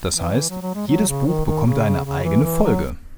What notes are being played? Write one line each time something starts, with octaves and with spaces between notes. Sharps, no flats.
E3
F#3
F#3
G#3
F#3
C#3
D#3
D#3
C#3
C#3
E3
E3
F#3